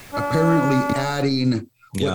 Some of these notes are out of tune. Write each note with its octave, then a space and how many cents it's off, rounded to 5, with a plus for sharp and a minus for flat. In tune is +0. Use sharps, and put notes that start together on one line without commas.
D4 -40